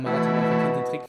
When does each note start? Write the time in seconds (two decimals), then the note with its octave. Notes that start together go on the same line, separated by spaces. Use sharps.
0.06 B2 E3 A3 E4